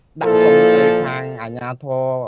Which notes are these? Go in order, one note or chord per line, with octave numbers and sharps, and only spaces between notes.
A#2 F3 A#3 E4 A4